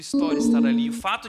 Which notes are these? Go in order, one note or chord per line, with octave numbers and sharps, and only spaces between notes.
C#4
D4
A4
A#3